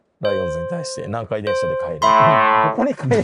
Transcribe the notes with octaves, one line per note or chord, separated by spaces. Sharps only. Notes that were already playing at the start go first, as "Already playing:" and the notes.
C5
C5
A2 A3 E5 B5 C6